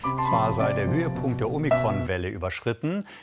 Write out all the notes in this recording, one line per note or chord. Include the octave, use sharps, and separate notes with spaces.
C3 B5 D6
A5 C6
B5
F3 A5 C6
C3 D5
F3
B2
B2 E5